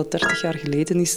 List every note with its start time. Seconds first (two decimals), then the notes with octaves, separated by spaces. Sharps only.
0.22 G#6
0.26 F6
0.29 B6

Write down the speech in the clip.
het 30 jaar geleden is